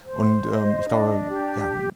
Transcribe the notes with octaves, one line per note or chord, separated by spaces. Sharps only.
C5
D#5
D4
G4